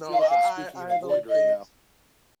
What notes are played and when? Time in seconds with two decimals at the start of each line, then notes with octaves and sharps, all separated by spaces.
0.13 F5
0.20 D#5
0.30 F5
0.90 F5
1.09 D5
1.29 D#5